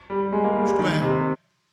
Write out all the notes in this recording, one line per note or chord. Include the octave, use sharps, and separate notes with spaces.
G3
G#3
A#3
G3
G3
D#3
C3